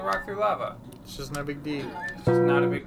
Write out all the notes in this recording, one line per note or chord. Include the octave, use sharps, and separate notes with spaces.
B2 F#3 B3 F4 B4